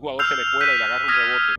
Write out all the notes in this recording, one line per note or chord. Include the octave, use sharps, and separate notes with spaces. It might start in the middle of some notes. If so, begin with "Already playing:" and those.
E6 F6 G6 C7 F7
F#6 G6 B6 D#7
D#6 F6 G#6 A#6 D#7